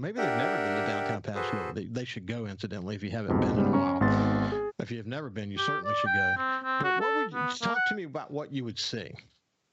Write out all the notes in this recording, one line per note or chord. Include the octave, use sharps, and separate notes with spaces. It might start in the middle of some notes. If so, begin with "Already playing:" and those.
D4 G4 A#4 E5 F#5 G5
F#4 G#4 A4 B4 C5
C2 F2 G#2 B2
G#2 C#3 G3 G#3 B3
C#4 A#5 C#6
G#1 G#2 B3 C6 A6
G#4
G4
D5
G5
C4
C4
F#4
A4
B3
A#3
F#5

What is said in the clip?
Maybe they've never been to downtown Pasco. They, they should go, incidentally, if you haven't been in a while. If you have never been, you certainly should go. But what would you talk to me about what you would see?